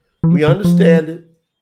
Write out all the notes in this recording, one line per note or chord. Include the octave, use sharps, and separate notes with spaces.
E3
F3
D3
F3